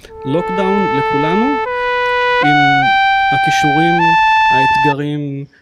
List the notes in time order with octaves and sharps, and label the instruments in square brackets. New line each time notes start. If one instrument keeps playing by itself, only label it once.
[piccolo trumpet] A4
B4
F#5
G5
A5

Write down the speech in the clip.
לוקדאון לכולנו, כן. עם הכישורים, האתגרים,